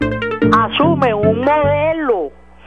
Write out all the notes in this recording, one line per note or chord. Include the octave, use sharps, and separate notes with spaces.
A#1 A2 A3 D4 C5
C5
A#4
A4
A#1 A2 A3 D4 A#4
G2 D3 F#3 C4
G2 D3 F#3 C4 A4
A#4
G1 G2 D3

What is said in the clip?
asume un modelo